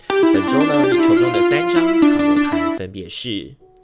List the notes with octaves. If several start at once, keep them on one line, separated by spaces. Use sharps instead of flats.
G4
E4
D4
C4
D4
D4
G4
F4
E4
F4
F4
F4
E4
D4
D4
D4
E4